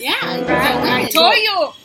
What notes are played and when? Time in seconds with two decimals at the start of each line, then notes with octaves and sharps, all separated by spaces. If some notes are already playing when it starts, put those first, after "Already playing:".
0.22 E3 F3 B3 F4
0.47 D#2 D#3 C#4 F4 D#5
0.65 D#3 B3 C#4 D4 A4 D#5
0.82 B2 G3 A3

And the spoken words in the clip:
Yeah, you Right? go in. I told you.